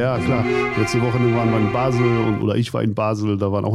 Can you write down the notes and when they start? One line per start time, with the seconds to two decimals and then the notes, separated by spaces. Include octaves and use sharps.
0.12 B2 F4 G4
0.42 F#4 G#4
0.72 F4 G4
1.02 F4 G4
1.32 B2
1.91 F4 G4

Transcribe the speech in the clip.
ja, also. klar. Letzte Wochenende waren wir in Basel und oder ich war in Basel, da war auch